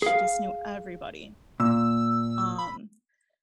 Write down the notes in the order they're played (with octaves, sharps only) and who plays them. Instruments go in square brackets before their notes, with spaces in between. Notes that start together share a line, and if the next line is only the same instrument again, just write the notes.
[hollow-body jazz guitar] G#4 F5
[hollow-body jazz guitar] A#2 [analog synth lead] E6
[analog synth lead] B5